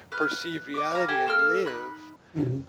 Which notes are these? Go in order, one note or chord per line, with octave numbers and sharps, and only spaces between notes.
B4 F6 G6
D#5 D6
C#5 F5 A#5
G4 A4 F#5 G#5
A#3 A4 E6 F6
D#4 B5 F#6